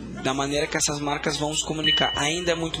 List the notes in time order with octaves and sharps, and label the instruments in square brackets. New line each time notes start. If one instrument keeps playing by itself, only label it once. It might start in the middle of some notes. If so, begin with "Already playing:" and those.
[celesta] A#6 F#7